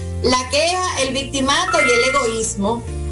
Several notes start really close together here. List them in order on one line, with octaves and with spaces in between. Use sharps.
E6 F6 D7 C7